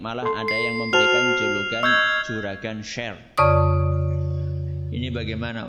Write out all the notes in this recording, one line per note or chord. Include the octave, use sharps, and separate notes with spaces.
A4 C6
C7
F#4 C5 A5 F6 F7
D#5 C#6 E6 G6 G#6
F2 C#3 D5 C#6 D#6